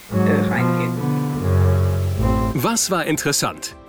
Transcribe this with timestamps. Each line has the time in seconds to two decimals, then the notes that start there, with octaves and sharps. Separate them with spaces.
0.10 G#2 F#3
0.55 B2 F3
0.95 D3 B3
1.38 F#2 C#3
2.18 A1 C4